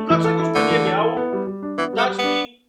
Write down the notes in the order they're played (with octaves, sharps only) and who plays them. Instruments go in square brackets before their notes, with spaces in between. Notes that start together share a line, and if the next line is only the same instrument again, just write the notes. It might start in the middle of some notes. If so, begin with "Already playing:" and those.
Already playing: [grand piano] A3
E3
A4
E4
[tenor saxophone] D3 [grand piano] A3
[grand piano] E3
A4
E4
B3
G3
G3
D4
[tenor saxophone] E3 [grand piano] B3
[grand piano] G3
[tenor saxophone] A3
[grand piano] G3
[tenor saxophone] B3 [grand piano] D4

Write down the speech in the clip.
dlaczegoż by nie miał dać mi